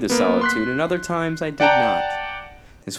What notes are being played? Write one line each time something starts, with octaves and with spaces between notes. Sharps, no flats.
A#3 B3
C6 F#6 B6
D5 F#5 G5 A5 A#5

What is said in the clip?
the solitude, and other times I did not. This